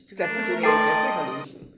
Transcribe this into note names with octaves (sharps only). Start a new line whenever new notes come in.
A3 D4 A#4
A4 B4 D5 D#5 G5 A5 C6 C7